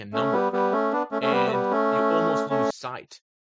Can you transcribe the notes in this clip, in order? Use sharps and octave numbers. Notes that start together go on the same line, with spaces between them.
A3 C#4
G3 B3
G3 B3
A3 C#4
B3 D4
A3 C#4
A3 C#4
G3 B3
A3
G3 B3
A3 C#4
A3 C#4